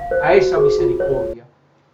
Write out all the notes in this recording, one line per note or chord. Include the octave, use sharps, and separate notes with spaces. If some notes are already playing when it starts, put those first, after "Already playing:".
Already playing: F5
C5
F#4
G#4
F4
C#5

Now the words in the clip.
a esa misericordia.